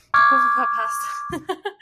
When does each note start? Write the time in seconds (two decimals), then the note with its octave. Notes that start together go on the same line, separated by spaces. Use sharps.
0.14 C#6 D6 F6 G#6